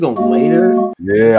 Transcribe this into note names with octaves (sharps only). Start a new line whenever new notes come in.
G#3 A#3 F#4